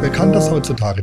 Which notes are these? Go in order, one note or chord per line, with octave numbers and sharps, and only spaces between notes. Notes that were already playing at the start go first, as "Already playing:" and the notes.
Already playing: A#1 A#2 G#3 C4
D#3